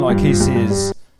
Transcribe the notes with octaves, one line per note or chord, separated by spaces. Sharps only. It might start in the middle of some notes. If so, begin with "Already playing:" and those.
Already playing: F3 F5
G2
F3
G2
G2
G3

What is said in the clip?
Like he says,